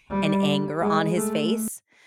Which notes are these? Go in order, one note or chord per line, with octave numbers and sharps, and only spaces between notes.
G3
G#3
A3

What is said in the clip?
and anger on his face